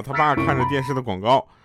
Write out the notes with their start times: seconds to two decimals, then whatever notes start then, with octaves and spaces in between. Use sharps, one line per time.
0.13 E6 F6 A6 B6 C#7 D7
0.36 C2 F#2 C3 E4 C#6 D7
0.59 A#5 B5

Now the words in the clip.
他爸看着电视的广告，